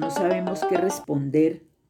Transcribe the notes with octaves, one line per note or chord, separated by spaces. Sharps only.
C#4
D4
E4
D#3
G4
F4
D4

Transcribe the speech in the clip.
no sabemos qué responder